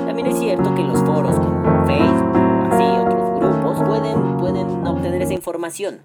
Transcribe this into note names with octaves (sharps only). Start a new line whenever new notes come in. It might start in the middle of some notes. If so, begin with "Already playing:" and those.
Already playing: F3 A#3 C#4
F3 A#3 C#4
C#3 F#3 A#3
C#3 F#3 A#3
F2 D#3 A3
F2 D#3 A3
A2 F#3 C4
A2 F#3 C4
F#3 A#3 F4 A#4 F5
F#3 A#3 F4 A#4 F5
D#3 A3 C#4 A4
D#3 A3 C#4 A4
C#3 F#3 A#3 F4
C#3 F#3 A#3 F4
F2 D#3 A#3 C#4
D#3 A#3 C#4